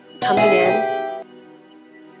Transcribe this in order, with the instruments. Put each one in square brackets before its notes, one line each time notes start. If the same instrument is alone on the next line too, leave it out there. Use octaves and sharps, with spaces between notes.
[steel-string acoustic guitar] B3
[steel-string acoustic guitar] G#4 [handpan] E5
[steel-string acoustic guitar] G4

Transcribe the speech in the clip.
coming in.